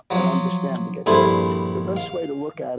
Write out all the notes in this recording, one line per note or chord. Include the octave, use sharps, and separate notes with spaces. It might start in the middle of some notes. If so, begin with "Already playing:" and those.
F3 F#3
A#1 G2 E4 A4 C5
F5